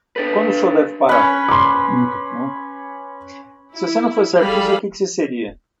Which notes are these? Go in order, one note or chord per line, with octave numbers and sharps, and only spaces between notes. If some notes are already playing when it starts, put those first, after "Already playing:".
D4 A4 B4
C#4 B4
C6 D6
E4
G3 G#4 A4 F5 B5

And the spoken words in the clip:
Quando o show deve parar? Nunca. Nunca. Se você não fosse artista, o que, que você seria?